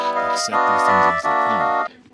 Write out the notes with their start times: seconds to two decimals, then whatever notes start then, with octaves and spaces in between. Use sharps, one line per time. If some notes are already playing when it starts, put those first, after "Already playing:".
Already playing: G3 B3 E4
0.16 D#5 F5
0.52 B3 D4 F#4 D#5 F5
0.87 D5 E5
1.23 A#3 D4 F#4 D5 E5
1.59 D#5 F5